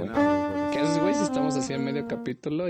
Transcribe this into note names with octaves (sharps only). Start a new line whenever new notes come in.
D4
D4
C4
A#3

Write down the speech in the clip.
mañana o el jueves. ¿Qué haces, güey, si estamos así en medio capítulo